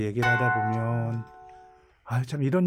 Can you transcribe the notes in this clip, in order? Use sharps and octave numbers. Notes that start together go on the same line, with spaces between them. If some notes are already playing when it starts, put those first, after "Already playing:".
F#4 A4 F#5 C6